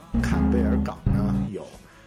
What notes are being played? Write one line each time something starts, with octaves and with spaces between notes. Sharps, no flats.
B1 A#3
D2 F3 G#3 C4
A#1 A#2 C#3 G3